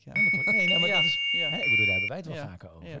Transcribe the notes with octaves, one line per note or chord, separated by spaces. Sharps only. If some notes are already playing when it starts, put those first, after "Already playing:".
C#7
F7
F7
D7